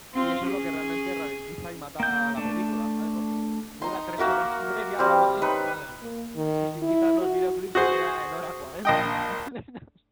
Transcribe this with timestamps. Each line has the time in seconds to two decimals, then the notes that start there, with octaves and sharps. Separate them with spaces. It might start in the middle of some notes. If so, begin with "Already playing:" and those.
0.14 C4 F4
0.43 C#4 G#4
2.00 A#3 G6
2.37 A3 D4
3.82 D#4 A#5 C6
4.18 A#3 F#4 A#4 E5
4.99 G3 C4
5.42 D#4 B4 C#5
6.02 A#3
6.36 D#3
6.82 E4
7.21 F#4
7.75 F#4 G#4 C5
8.85 A#1 D#5 G5